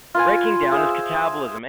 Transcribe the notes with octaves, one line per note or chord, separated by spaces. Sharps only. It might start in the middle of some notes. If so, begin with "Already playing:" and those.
F4 B4 G#5
G#4 C5 E5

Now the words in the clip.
Breaking down is catabolism.